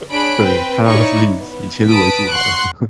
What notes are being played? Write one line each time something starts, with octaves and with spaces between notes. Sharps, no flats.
D4 G#4 C#5 B5 F#6 D7
C4 B4 G5
D#4 E4 C#5 D5 C#6
B3
B4 A5 D#6 B6 D7
F#5 C6 C#6 F#6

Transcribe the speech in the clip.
对，看他是不是以以切入为主好了，